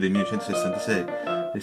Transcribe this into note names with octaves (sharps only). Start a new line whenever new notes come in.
F3 D5
A#3 D4
F3 D#5
A#3 D4
F3
A#3 D4
F3 E5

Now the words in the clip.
del 1966 del